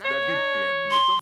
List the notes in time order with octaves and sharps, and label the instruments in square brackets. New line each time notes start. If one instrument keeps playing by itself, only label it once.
[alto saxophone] C#5
[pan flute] C6